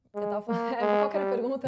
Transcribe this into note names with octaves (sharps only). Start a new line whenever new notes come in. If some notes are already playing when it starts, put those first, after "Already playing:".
G#3
A#3
G#3
G3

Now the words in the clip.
Eu tava falando, qual era a pergunta?